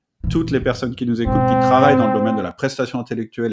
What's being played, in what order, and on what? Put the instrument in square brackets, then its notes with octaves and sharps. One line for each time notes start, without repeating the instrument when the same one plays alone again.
[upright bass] A#2 E3
F#2
[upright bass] G#2 B2 [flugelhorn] C4